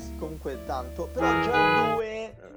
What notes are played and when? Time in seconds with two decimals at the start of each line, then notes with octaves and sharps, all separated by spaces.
1.20 E3 G#4 A#4
1.53 D#3 G#4 B4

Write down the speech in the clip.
comunque tanto, però già il 2 eh,